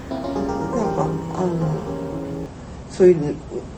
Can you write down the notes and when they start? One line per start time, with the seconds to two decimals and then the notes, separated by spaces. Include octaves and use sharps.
0.11 A#3 C4 E4
0.24 C#4 F4
0.36 G3 F4 G#4
0.49 G4 A#4
0.61 E3 A#4
0.73 C5
0.84 G2 G4 A#4
1.11 E3
1.36 E4
1.61 A#3 G#4 C5
1.86 C#4 G4 A#4
2.12 E3